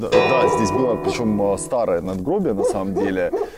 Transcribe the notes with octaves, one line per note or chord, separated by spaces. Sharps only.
D3 E3 F#4 A#4 B4